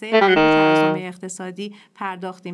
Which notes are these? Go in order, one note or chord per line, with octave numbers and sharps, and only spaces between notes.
A3
G3
F#3
D#3